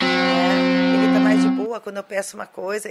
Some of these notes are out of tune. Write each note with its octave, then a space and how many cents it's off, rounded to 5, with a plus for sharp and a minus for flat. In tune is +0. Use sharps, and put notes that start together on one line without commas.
F#3 -30 C4 +0